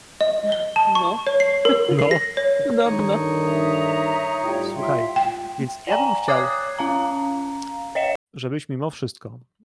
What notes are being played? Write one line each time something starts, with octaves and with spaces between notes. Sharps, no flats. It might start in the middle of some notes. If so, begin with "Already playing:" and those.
D#5
G7
A5
C#6
C#5
C7
A#4
C7
A#6
C#5
G2 D3 D#3 D#4 C#5
E5 A#5 D#6
A2 G3 F4 G5
F4 E5 G5 C6
G5
D5 G5 G#5 A#5
C#5 D6 D#6 F#6 G#6 C7
C#4 F5 A#5
C#5 D#5 C#7 E7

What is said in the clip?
No, No, podobno. słuchaj, więc ja bym chciał, żebyś mimo wszystko